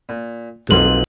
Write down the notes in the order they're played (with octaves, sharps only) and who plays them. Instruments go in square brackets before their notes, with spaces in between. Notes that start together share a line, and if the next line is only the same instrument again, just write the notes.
[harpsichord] A#2
[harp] B1 C6 D#7 [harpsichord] F2 A#3 A4 [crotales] F#7